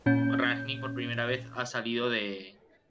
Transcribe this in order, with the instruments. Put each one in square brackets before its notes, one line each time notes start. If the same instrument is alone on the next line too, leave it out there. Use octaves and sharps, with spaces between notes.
[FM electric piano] A#2 C#4 G6